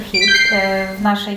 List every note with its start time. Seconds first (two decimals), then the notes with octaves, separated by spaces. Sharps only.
0.14 D7
0.21 B6
0.28 G6
0.34 C7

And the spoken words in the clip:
hit y, w naszej